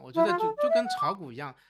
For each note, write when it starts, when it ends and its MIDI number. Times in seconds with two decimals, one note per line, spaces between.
0.15 0.24 64
0.27 0.38 65
0.39 0.50 69
0.57 0.69 74
0.69 0.79 76
0.85 0.98 78
0.99 1.11 86